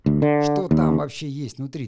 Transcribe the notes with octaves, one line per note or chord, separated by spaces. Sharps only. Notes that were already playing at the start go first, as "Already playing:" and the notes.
D2
D3
D#2